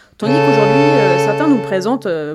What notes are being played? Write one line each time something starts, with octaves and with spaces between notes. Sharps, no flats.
C#3 A4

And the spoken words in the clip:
tandis qu'aujourd'hui, certains nous présentent,